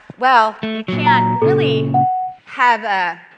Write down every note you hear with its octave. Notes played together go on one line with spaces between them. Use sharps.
A3
A#2 F#3
A#5
A#2 C#3 A4
F#5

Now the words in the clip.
well, you can't really have a,